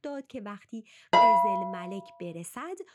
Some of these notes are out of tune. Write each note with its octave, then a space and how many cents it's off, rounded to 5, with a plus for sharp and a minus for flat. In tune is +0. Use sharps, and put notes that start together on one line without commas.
F5 -40 B5 -20